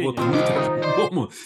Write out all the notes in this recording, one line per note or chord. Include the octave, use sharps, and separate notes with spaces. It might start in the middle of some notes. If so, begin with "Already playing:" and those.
D#3 F3 C4 F4
C2 D#5 D6
D#4
C5 D5 C6